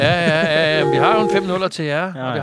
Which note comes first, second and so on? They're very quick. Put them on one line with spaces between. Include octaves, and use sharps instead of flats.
G4 F4 A#4 G#5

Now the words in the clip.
Ja, ja, ja, ja. men Vi har jo en 5 0 til jer, Ja, og vi ja.